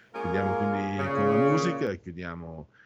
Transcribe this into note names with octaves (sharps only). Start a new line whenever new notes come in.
G#3 A#3 C#4 F4 G#4 A#4
A#2 C#3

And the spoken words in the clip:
Chiudiamo quindi con la musica e chiudiamo